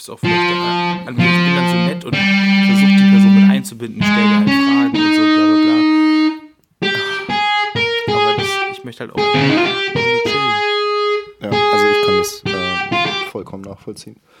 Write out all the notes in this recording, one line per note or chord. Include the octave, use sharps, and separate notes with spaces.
F3
F3
G3
G#3
C#4
D#4
G4
G#4
A#4
G#4
G4
G#4
C4
C#4
D#4
F4
G4
A#4
G#4
G#4
G4
F4
G4